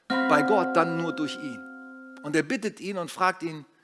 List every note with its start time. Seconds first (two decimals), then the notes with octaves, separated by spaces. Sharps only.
0.10 C4 F#4 F5 B5 F6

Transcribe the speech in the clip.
bei Gott, dann nur durch ihn. Und er bittet ihn und fragt ihn,